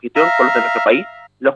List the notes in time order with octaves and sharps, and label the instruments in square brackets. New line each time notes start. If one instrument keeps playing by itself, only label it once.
[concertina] E5 F5 A#5